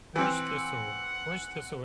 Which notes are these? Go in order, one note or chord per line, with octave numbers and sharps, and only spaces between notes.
E3 C4 F#5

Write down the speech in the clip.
Очень стрессово. Очень стрессово.